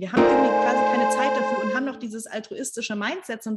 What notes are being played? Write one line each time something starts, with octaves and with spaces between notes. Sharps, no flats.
A3 C4 D#4 F4 A#4 C5 D5 G#5